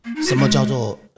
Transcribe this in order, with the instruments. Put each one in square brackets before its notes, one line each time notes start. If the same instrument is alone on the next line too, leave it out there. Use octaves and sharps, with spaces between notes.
[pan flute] A#3
D#4
F#4
G#3